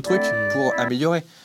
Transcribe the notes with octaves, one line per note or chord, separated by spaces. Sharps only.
D3 A3 C4 E4 D5
C4 E4